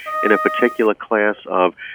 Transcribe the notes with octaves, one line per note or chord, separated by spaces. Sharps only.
D#5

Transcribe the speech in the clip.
in a particular class of